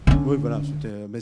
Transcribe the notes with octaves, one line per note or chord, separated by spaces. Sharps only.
D3 C#4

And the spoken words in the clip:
Oui, voilà. Mais